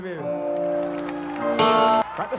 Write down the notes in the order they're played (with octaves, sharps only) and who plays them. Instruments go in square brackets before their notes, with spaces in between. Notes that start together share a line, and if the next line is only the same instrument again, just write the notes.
[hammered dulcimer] D3 F3
A#2 D#4 C6
[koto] A3 [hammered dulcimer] A#3